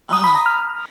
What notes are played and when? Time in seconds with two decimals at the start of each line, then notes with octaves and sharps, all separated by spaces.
0.13 D#6
0.24 B5
0.35 A#5
0.46 F6